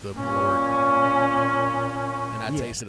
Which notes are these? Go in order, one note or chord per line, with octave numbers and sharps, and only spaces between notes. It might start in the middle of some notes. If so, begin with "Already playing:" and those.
A#2 C#4